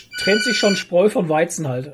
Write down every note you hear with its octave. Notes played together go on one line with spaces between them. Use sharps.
F#6 D7